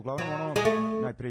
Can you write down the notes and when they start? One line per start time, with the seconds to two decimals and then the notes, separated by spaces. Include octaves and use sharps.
0.18 F#3
0.56 G#3
0.65 A3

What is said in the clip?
uglavnom ono, najprije